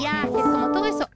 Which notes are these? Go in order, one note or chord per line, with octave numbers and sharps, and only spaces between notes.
G#3
B3
A4
D4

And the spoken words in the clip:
viajes, como todo eso.